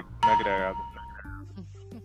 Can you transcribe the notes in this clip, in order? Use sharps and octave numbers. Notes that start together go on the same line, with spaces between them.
A#5